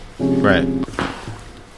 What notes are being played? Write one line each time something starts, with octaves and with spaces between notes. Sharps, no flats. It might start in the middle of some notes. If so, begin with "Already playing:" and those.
C3 F3 G#3 C#4